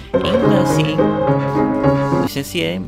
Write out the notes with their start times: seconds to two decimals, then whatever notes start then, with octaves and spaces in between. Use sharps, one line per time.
0.14 F#2 C5
0.24 C#5
0.34 C5
0.42 C#3 G#3 D#4
0.70 D#3 C#5
0.98 G#3 D#4 C5
1.27 C#3 C#5
1.55 G#3 C4 D#4
1.84 C#3 C#5
2.12 F3 C4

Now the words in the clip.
Ainda assim, licenciei-me.